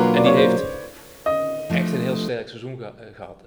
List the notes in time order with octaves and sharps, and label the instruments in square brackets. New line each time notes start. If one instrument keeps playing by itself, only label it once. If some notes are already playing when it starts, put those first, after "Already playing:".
Already playing: [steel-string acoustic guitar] B2 F#3 A#3 D4 F4 [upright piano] B4
[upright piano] D5
C#5
C5
D#5
[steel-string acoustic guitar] F3 A3 D4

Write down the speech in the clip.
En die heeft echt een heel sterk seizoen eh, gehad.